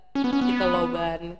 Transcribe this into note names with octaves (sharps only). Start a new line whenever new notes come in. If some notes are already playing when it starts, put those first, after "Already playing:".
C#4
B3
C#4
B3